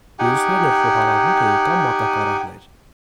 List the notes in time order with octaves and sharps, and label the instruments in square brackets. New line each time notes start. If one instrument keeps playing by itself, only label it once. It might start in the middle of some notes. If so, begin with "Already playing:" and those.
[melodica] D#4 G4 F#5 G#5